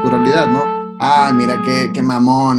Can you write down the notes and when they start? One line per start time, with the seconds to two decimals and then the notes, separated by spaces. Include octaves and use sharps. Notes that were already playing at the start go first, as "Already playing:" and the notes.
Already playing: F3 F#3 G#3 A3 A4
1.16 G#3 B3 G#4
1.43 F#3 A3
1.70 F#3 A3
1.88 G#3 B3